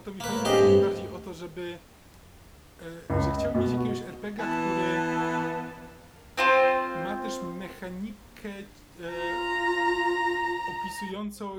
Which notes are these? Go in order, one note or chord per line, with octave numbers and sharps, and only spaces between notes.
A#3 B4
A2
C4 D4 G4 G#4 D#5
G2
C#2
D#5
B2
F#4
E3 B3 A5
C4 F4 C5
F4 A#5